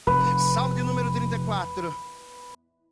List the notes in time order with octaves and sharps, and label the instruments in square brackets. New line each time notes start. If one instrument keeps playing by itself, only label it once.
[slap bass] F1 [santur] B4